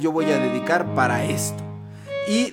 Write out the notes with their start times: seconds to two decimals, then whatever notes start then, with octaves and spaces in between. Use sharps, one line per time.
0.18 G3 D#4
0.83 G#2 D#3 D#4
2.08 C#5